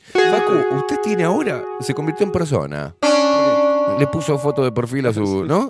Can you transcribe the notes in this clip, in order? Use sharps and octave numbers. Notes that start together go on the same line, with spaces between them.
F#4 G#4
C#4 D4